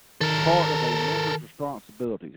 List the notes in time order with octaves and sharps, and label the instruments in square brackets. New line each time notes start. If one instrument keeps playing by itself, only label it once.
[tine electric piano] D#3 [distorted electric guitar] A4 A#4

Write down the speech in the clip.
part of a member's responsibilities.